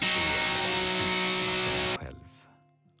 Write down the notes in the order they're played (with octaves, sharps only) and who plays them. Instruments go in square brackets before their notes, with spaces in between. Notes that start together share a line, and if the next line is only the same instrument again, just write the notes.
[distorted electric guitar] F#3 D#4